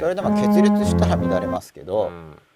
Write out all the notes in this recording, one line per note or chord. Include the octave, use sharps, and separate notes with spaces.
G#3
F2
C4